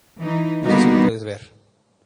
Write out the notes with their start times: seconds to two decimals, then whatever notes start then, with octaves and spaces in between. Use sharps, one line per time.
0.21 E3 D#4
0.65 D3 G3 A#3 B3 D#4 F#4